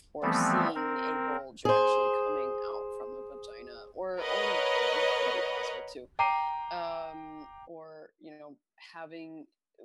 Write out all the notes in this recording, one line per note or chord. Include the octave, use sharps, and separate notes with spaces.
E3 F3 G3 A3 B3 C4
C4 A#4
G#4 C5
A#4 B4 C#5 D#5 F#5 B5
G5 A#5 D6 C7 D#7